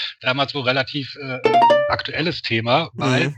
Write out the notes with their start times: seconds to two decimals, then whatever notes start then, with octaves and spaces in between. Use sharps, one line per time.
1.45 A4
1.54 F5
1.62 A#5
1.70 D5